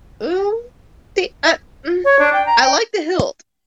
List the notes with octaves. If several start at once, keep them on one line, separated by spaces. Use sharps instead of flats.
C#5
D4
G5
A#5
G5